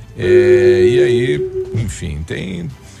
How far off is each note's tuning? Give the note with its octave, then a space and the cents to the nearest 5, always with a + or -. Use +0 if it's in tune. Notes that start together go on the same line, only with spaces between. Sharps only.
F#4 -35
F#4 +20